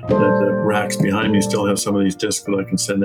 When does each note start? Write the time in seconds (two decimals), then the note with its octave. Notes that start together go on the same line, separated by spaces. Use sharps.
0.08 A#2 G3 D4 A4 C5
1.22 A#2 G3 D4 A4